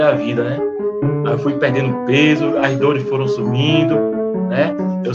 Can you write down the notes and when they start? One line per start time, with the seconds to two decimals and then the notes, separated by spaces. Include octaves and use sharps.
0.12 D4
0.35 D4
0.57 G#4
0.79 G#3
1.02 D3
1.23 G#3
1.45 D4
1.69 B3
1.90 B3
2.12 B3
2.35 E4
2.56 C#4
2.79 G#3
3.02 G#3
3.24 G#3
3.45 B2
3.68 E4
3.90 A3
4.12 A3
4.34 F#3
4.57 D4
4.79 F#3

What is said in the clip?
a vida, né? Aí fui perdendo peso, as dores foram sumindo, né? Eu